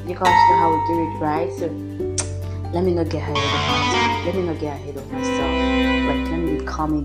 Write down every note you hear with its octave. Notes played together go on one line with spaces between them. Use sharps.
A4 A#5 B5
A2
D2
B3
B3
A#3
C4 B4